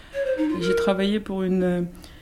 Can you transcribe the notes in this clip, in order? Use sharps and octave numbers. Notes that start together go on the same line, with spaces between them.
C#5
C5
D#4
F4
A#4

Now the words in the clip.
J'ai travaillé pour une, euh,